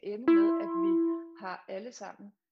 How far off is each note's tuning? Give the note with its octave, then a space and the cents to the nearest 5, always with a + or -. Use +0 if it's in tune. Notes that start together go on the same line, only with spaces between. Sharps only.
E4 +15 C6 +15